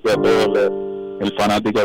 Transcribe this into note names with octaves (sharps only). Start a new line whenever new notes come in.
D3 G3 D4 F4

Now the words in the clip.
que a todo le- el fanático